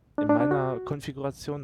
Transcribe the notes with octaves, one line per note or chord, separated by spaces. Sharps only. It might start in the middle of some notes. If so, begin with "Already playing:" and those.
D4
D4
D4
F#4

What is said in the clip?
in meiner Konfiguration.